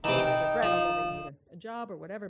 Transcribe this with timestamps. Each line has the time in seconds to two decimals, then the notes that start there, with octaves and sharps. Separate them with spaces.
0.04 C3 E3 D#4
0.19 G5
0.63 F3